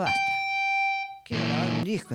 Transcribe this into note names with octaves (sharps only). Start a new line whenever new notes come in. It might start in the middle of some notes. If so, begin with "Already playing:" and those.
G5
A#2 E3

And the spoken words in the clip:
basta. Quiero grabar un disco